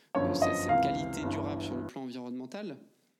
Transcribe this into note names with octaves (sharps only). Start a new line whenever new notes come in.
G1 F#2 D3 F3 C#5
D#5
C#2 C3 E3 F5
G1 G2 E3